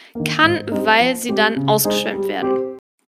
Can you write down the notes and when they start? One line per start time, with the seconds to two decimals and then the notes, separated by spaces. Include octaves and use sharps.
0.15 D#3 A#3
0.43 G#2
0.72 G3 C4 D#4
1.00 F3
1.28 G#3 C4 G4
1.56 C#3
1.84 G#3 D#4 G#4 C5
2.13 G3
2.42 C4 G4 C5